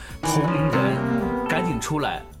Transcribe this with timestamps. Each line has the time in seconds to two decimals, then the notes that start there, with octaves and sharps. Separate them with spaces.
0.23 D#3 E3
0.44 F#3
0.48 F3 C#4
0.73 C3 G3
0.97 A#3
1.22 B3
1.46 A4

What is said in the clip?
同龄人，嗯，赶紧出来，